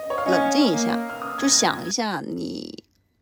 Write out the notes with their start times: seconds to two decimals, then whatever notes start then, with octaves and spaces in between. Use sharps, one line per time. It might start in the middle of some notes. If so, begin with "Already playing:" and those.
Already playing: D#5
0.10 C#5
0.18 F5
0.26 C#4 D#5
0.73 A#3
1.10 F6
1.22 D#6
1.38 G#6
1.47 A#6
1.54 G#6
1.69 G#6